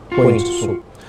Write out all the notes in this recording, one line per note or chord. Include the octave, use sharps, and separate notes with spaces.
F4 F#4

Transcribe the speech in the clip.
货运指数。